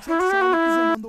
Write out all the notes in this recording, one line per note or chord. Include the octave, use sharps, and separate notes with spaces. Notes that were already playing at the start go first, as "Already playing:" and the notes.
E4
F#4
G4
F#4
E4